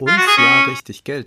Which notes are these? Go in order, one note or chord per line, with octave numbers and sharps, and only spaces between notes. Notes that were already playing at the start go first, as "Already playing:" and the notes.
F4
F#4
G#4
C#4